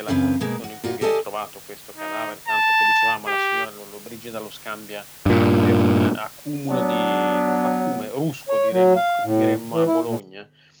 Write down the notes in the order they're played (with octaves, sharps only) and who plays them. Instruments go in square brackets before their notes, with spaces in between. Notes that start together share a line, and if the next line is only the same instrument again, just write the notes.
[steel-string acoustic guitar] F#2 C#3 E3 C4 B4 F5
B2 G#3 A#3
F#4
A#2 F4 F#4
G4 A4 D5 D#5 G#5
[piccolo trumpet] D#4
A5
G4
[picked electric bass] G2 A#2
[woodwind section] F#3 B3 [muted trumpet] D4
[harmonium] C#5
F#3
F5
A2
E3
E4
A#2